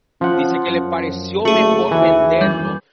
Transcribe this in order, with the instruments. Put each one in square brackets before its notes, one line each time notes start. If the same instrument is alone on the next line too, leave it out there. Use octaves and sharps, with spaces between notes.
[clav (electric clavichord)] F3 F#5 [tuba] C#4
[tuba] F#2
[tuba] F#1 [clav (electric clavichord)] A3 [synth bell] F#4 G#4
[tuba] D#2 [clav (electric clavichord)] E3
[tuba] F#2 [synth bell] G3